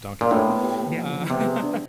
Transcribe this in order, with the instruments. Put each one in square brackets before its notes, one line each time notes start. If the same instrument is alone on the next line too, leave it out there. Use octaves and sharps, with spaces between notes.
[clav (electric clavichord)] A#2
[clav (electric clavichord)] A2 [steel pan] D4
[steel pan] B3
G4
A#3
F3
C#3
[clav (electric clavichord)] C3 [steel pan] B3
[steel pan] G#4
D4